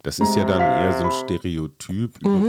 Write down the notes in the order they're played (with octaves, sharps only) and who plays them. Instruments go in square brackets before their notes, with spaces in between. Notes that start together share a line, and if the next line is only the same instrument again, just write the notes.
[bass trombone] C3 [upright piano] G#3 A#5
[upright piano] F5 B6
B5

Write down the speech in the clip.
das ist ja dann eher so ein Stereotyp über mhm.